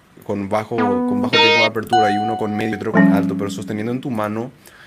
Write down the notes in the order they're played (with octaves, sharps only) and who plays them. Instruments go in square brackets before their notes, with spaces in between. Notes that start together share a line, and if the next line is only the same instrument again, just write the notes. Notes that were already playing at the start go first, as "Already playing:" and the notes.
[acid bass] B3
[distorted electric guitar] D#4 [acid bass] A#4
[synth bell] F#5
[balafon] F3 G3 C#4